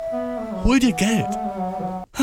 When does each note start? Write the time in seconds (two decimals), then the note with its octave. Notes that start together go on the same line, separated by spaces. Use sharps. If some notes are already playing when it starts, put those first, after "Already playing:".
Already playing: E5
0.13 B3
0.39 A3
0.52 F#3
0.79 E3
0.92 F#5
1.05 A3
1.18 G3
1.31 A3
1.45 G3
1.57 F#3
1.71 G3
1.79 E3
1.83 F#3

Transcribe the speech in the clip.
Hol dir Geld.